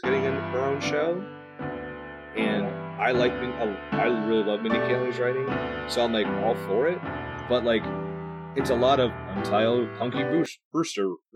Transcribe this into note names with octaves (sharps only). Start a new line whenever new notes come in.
G1 G2 E3 B3 E4
D3 B3 D4
D2 D3 B3
G2 E3 G3 B3 E4
D2 D3 B3
D3 A3 E4 A4
B2 A3 G4 D5
D2 D3 B3
G2 E3 G3 B3
E1 D2 D3
E2 E3 G3 D4
E1 D2 D3 G3
A2 G3 B3 G4
D3 B3 G4 D5